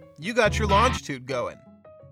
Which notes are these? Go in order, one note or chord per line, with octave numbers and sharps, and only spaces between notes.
D#2 C#3 E3
E2 C3 E6 G6 D7